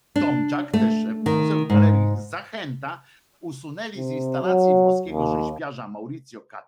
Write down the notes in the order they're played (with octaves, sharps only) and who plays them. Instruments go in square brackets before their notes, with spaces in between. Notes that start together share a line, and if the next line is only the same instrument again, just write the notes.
[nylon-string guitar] D4
A3
D#3
G#2
[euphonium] C3
F#3
D#2